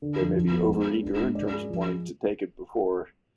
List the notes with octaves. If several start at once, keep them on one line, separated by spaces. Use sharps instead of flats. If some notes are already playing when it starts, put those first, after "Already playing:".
D3
F2
F3
B3
G#3
G#3
D4
G#2
D5
G#4
F3